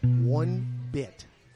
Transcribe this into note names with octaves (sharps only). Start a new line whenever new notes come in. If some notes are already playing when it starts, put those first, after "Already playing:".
B2